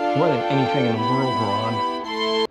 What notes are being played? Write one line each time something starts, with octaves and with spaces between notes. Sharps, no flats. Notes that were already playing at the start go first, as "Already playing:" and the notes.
Already playing: D4 F4 A4 F5
G5
B3 E4 G4 B5
A3 E4 A4 C6